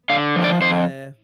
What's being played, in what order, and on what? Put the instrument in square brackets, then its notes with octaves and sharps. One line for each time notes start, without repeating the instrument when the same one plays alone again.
[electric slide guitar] D3 F5
F3
D5
F2 C5